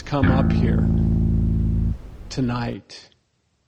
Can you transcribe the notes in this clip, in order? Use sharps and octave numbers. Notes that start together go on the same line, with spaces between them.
A1 F2